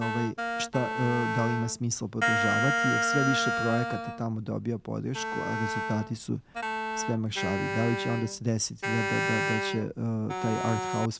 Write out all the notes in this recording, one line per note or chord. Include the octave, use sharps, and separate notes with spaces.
A3
A#3
A3
A#3
A3
A#3
A3
G3
G3
F#3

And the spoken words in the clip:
ovaj, šta, uh, da li ima smisla podržavati, jer sve više projekata tamo dobija podršku, a rezultati su sve mršavi. Da li će onda se desiti da, da, da, da će uh, taj art house